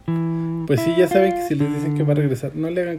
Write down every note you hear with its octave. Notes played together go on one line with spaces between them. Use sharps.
E3
E4
F4
D3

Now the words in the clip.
pues sí, ya saben que si les dicen que va a regresar, no le hagan